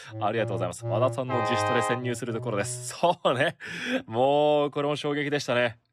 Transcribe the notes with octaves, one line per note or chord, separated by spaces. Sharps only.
A2
A#2
A#2
A2 D#4 G#4 C5 D#5 G5
G#2
A#2
B2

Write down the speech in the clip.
ありがとうございます。和田さんの自主トレ潜入するところです。そうね。もう、これも衝撃でしたね。